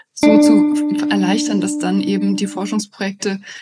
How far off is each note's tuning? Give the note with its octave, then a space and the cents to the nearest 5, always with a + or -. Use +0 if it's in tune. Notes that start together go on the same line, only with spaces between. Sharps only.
D4 +20